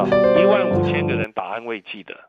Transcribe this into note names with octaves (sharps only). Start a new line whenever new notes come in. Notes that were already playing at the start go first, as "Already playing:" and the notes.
Already playing: B2 G3
D5
C5
D5
G2 D3 F3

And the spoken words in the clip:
啊，一万五千个人打安慰剂的。